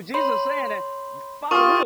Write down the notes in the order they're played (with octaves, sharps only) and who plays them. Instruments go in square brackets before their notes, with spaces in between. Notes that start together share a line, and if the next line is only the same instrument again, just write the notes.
[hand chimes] C#5 B5 C6
[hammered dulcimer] F4 G4 [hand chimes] A#4 [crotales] C#6 D#6 F6